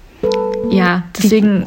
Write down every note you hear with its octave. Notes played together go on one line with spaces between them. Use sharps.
G3 A4 B4
A#3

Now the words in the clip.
Ja, deswegen.